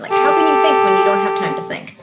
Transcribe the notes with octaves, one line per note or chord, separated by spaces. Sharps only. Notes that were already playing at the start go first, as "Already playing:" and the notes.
G4 A4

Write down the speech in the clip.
like, how can you think when you don't have time to think?